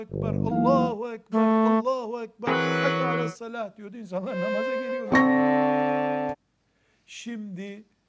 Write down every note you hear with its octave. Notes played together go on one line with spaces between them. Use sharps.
G1
E2 E3 F#3 A#3 D#4 F5
A3
E3 F#3 C4 G#4 A#4 B4
C5
D3 C4 C#6 A#6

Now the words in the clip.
Ekber, Allahu Ekber, Allahu Ekber, hayya ala salah diyordu. İnsanlar namaza geliyorlardı. Şimdi